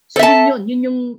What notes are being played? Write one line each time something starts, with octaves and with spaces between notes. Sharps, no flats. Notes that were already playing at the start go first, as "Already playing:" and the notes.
A4 E5 A5